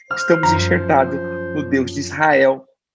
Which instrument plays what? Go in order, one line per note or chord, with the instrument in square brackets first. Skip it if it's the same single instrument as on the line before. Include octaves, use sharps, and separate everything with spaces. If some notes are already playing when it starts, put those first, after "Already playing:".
[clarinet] C5 [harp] F6
[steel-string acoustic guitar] F#2 F3 [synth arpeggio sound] A#5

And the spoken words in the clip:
estamos enxertados no Deus de Israel,